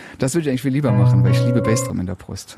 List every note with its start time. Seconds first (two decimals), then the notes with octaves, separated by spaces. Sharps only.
0.88 B2
1.27 C#4
1.64 C5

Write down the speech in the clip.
Das würde ich eigentlich viel lieber machen, weil ich liebe Bassdrum in der Brust.